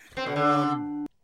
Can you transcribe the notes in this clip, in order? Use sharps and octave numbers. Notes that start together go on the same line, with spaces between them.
C4
B2
D3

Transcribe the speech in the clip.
Og um,